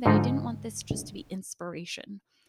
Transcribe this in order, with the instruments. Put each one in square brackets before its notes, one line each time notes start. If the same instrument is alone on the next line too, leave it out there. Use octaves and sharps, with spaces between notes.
[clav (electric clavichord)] G#2 D3 F3 D#4 F4 F5